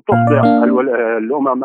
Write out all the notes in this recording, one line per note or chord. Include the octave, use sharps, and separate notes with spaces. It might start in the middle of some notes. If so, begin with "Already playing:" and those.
A#2 F5
D5
A#3 D4 F5